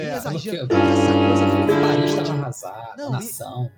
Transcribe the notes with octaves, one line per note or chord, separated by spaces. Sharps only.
G2 C#4 E4 F4 A4
D3 E4 F4 G#4